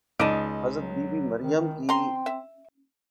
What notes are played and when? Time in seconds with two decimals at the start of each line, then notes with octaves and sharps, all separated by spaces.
0.20 C#2 D#4 D5 D#5 A5
0.81 F#3
1.42 D#3
1.89 C4 A#5 C6
2.26 E5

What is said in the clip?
حضرت بی بی مریم کی